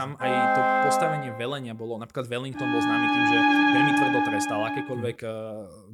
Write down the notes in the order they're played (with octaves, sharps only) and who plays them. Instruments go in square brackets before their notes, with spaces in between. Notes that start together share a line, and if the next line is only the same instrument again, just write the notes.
[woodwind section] G#3 C4 C5
[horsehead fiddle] D4 G#5